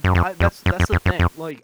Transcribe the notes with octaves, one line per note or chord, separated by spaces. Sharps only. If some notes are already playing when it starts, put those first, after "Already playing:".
F#2
F2
F2
F#2
F2
F2
F#2
F2